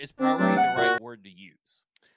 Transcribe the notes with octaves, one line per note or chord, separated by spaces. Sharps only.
C4 D4
G2 F#3 A3 C4 D4
F#5
A#2 F#4